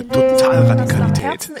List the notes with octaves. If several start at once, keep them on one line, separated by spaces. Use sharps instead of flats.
C4
A#2
G2 D3